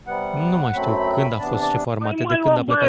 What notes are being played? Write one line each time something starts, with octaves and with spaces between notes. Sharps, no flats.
C3 G3 B3 F#5
F#2 F#3 A3 C4 B5
C3 E3 B3 D4 A5
D5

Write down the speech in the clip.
Nu mai știu când a fost șeful armatei, de Măi, când a mă, plecat băi,